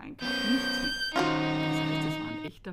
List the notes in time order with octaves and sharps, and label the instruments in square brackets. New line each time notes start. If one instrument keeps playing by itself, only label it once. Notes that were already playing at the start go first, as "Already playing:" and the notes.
[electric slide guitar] B3 C#4 [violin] G6
[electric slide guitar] D#3 C#4 [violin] D#4 [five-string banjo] F4 F#4 C5